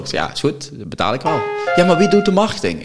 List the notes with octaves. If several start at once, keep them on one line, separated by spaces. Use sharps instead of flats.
G#4 A5
C5 F5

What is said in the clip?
Ik zeg, ja, is goed, dat betaal ik wel. Ja, maar wie doet de marketing?